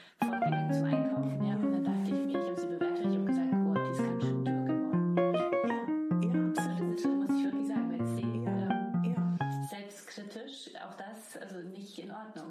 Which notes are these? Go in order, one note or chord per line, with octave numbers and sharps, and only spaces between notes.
A#3 G#5
G5
D#3 F5
G5
C#4
C4 D#5
C#3
G#3
C#4
G3
C#4
F4 C#5
F4
F4
G3
C4
G3
C3 C5
A#3
C3
C4
D#4
F3
F4 C#5
D#5
F4
C#5
A#3
A#5
D#4
F3
D#4
F3 G#5
F4
C#4
C#4
C#4
A#3
A#2
A#2
G3
A#3 G5
F3
F3
C#3 G#5